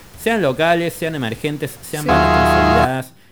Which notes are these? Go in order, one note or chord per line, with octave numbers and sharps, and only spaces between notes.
D#2 F#3 F4 G#4 E5 C6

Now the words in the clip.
Sean locales, sean emergentes, sean Sí. bandas consolidadas